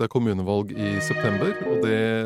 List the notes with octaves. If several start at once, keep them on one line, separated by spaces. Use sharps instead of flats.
D#3 F#4 D#5
G#6
C4 A4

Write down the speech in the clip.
Det er kommunevalg i september, og det